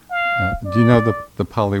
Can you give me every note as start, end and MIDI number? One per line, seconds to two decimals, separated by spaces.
0.11 0.57 77
0.66 1.23 74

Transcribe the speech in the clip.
Uh, do you know the, the Pali